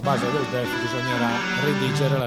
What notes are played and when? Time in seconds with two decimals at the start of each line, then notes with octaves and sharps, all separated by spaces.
0.04 F#3
0.21 D4
0.39 F#4
0.65 D4
0.73 E4
1.17 A#3
1.29 G3
1.41 F#3
1.64 G3
1.86 D3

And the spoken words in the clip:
base del DEF bisognerà redigere la